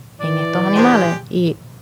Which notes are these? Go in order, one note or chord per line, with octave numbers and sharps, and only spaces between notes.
E3 D5
G#3 D4 G4 C5 G#5